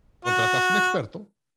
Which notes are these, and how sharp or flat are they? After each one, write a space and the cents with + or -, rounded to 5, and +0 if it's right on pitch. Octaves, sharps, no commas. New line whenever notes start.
F#4 -15